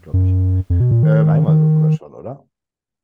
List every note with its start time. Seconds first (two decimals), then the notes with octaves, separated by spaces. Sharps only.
0.13 F#2
0.70 F2
0.80 B2
0.91 A#2
1.03 D#3
1.48 D#3